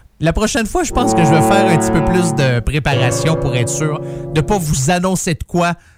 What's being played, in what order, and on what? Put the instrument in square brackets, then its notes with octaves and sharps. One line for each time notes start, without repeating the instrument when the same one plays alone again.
[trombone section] A2 F#3
[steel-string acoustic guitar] G2 A#2 C#3 E3 C4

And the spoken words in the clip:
La prochaine fois, je pense que je vais faire un petit peu plus de préparation pour être sûr de pas vous annoncer de quoi